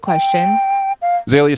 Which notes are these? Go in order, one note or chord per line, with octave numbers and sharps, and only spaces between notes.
G5
F5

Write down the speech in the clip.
question. Zalia